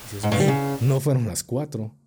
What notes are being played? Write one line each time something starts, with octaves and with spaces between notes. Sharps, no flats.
G#2
G2
G3
C#3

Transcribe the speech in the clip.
dices, güey, no fueron las cuatro.